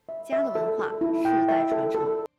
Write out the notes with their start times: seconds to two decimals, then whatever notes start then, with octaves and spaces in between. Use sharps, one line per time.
0.09 E5
0.32 E5
0.55 A4
0.79 A4
1.01 E4
1.25 G5
1.48 E5
1.72 A4
1.95 A4